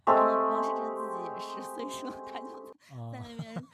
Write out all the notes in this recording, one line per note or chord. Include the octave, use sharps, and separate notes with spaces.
G#3 A3 C4 G4